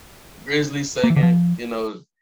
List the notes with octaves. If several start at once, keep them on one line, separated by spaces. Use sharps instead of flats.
A#3
E3
D3
F3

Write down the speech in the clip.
Grizzlies second. You know,